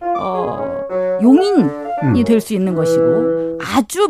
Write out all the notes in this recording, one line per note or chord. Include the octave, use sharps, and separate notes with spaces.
F4
D6
G#4
C#4
F#3
A3
F#5
D3
F5
D4
F#3
F#2
E3